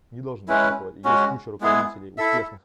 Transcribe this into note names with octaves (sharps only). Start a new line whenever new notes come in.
G#3 C#4 E4 B4
G#3 C#4 F#4
G#3 B3 E4 G#4
E4 A4 E5